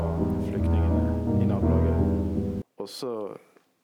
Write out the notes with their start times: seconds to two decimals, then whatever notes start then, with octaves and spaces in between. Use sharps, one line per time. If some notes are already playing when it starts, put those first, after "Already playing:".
Already playing: E2
0.17 G#2 G3 B3 D#4
0.53 E2 A#2 G#3 D#4
0.90 A#2 G#3 D#4
1.25 G2 B2 A#3 D#4
1.62 E2 B2 A#3 E4
1.98 G2 D#3 G3 B3
2.35 G#2 E3 G3 B3